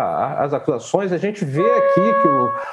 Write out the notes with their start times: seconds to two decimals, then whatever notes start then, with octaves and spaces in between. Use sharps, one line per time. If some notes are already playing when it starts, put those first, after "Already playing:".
1.59 C#5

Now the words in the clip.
as acusações. A gente vê aqui que o,